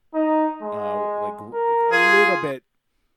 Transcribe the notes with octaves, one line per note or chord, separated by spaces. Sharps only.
D#4
G#3
A#4
F4 G#4